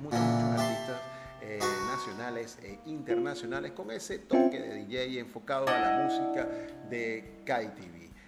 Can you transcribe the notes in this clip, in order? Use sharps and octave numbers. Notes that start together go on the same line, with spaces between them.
A#2 D3 E3
G4 E5 A5 C6
D#4 F#4 B4 F#5 A5 C#6
F4
C4 C#4 F4 C5 E5 G5
D4 E4 D#5 F#5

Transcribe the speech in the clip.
muchos, muchos artistas eh, nacionales e internacionales con ese toque de DJ enfocado a la música de Kai TV.